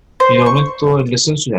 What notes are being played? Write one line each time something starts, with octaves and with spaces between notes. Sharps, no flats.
C5
C#6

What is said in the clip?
Y de momento el descenso ya.